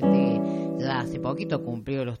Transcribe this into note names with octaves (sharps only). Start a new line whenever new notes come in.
E3 G3 C#4